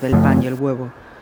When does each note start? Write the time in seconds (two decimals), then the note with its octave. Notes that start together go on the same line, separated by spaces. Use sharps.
0.12 F#2 C#3 F3 A3